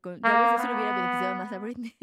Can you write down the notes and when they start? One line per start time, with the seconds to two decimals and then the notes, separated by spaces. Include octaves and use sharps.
0.24 A#3
0.58 B3